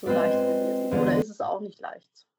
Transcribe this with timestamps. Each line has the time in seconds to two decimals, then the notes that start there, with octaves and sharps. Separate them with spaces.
0.06 G#3 C4 F4 B4 D5
0.91 E2 D3 G#3 D4 F4